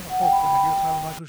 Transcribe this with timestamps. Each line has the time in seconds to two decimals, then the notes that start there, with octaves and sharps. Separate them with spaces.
0.09 F#5
0.21 G5
0.32 B5
0.44 G5